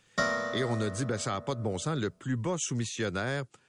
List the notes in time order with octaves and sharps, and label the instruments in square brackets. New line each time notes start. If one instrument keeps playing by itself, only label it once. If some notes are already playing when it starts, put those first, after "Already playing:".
[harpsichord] A#2 A3 B3 A#4 F#5 A#5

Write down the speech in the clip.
Et on a dit, ben, ça n'a pas de bon sens. Le plus bas soumissionnaire